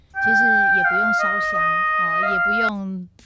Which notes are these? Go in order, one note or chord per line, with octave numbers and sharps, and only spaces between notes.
G5
F5
D#5
D#5
F5